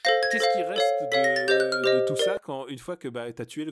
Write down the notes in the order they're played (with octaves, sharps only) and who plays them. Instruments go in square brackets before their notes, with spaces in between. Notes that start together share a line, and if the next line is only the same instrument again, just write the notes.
[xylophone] A4 C5 F5 A#6
G#6
A#6
A4 C5 F5
A4 C#5 F5
A4 C#5 F5 B6
A#6
A6
G4 C5 D#5 G6
F#6
F6
G4 C5 D#5
A#4 D5